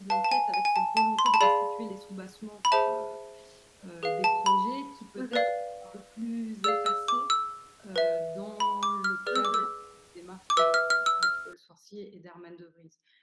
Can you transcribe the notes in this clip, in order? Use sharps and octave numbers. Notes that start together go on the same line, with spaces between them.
B4 F5 A5
A5
G#5
G#5
G#5
A5
A5
C6
B5
A5
G#4 D5 F5 B5
B5
G#4 C5 E5 A5
G#4 B4 F5
A5
B5
B4 D5 F5
G#4 D5 F5 E6
E6
D6
E6
B4 E5
B5
D6
F6
G#4 B4 D5 F6
E6
D6
E6
D6
B4 E5 E6
F6
F6
E6
F6